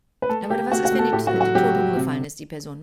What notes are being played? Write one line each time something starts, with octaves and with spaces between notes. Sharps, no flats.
B4
A3 A4
A3 G4
A3 F#4
F#4
A3
A4
A2 G4
F#4
F#3
F#4
F#3 G4
F#3
C3